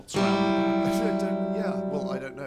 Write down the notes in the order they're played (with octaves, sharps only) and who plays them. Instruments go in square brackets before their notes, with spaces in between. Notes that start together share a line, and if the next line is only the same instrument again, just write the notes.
[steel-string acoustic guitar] F#3 G3 E4